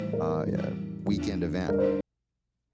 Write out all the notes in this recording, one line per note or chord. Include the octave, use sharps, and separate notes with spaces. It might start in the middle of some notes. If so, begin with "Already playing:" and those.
Already playing: A2 E3 G3 C5
A#4
F2 E3 G3
E2 D3 F3
G2 D3 G3 A#4
C5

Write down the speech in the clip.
uh, weekend event.